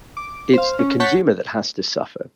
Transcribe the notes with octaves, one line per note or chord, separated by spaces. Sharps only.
D6
C5 F5
C#4
C#5 F#5 A5 C#6 G6 B6